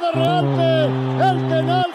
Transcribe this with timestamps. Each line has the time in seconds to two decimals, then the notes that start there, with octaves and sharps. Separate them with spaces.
0.14 C3
0.27 D#3
0.41 C#3
0.55 C3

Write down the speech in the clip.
de Realpe. El penal